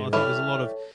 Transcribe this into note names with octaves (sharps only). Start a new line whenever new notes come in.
E3 G3 A4 C#5 E5 F6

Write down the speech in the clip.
yeah, I think right. there's a lot of